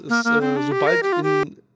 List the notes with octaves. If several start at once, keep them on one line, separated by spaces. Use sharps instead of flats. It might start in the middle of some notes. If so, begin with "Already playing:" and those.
A#3
A#3
C4
D4
G4
A#4
G4
F4
G4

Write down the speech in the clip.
Ist, äh, sobald in